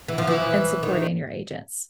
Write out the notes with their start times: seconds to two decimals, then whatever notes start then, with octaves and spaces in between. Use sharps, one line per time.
0.08 E3
0.18 F3
0.27 E3
0.83 D#3